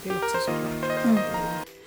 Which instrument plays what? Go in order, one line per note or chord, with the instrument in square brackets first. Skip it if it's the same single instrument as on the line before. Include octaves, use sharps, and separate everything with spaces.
[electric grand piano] G4
A#4
C5
D#3 A#3 F4 D#5
C5
D#5
C5
D#5
A#5